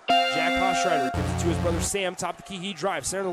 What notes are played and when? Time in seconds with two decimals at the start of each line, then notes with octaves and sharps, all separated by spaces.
0.10 C4 F5
1.14 B1 F2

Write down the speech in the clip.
Jack Hastreiter gives it to his brother Sam, top the key, he drives, center of